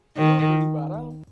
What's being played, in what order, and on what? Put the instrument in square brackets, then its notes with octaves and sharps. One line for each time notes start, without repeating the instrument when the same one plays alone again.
[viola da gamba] D#3